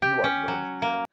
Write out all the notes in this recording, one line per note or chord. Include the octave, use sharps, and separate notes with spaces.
G4
C#4
F#3
A#3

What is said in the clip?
You are learning, man.